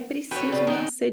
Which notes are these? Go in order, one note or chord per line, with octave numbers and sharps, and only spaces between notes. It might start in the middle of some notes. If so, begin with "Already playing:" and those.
F#4 A4 B4 C#5 G5
C#3 D5 G5
D#3 C#4 D#4 G5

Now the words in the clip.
preciso nascer